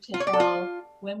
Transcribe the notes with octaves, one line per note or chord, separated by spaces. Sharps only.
F4
C#5
D5
A4
F4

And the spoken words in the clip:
to hell. When